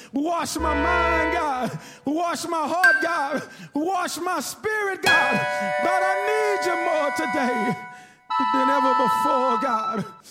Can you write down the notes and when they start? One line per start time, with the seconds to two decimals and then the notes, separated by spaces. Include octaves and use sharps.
0.59 C#2 E4 A4 B4 A#5
2.84 G6
5.06 D5 F#5 G#5 B5
8.30 A5 B5 E6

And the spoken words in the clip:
Wash my mind, God. Wash my heart, God. Wash my spirit, God. God, I need you more today than ever before, God.